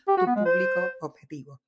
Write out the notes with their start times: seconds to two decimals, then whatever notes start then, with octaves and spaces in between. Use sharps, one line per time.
0.08 G4
0.17 F#4
0.27 B3
0.36 G#3
0.46 C5